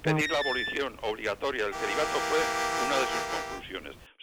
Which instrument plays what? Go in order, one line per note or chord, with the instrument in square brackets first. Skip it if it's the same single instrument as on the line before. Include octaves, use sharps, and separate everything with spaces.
[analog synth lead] D#3
A#6
A6
[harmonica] E3 A#3 G4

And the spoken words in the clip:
pedir la abolición obligatoria del celibato fue una de sus conclusiones. O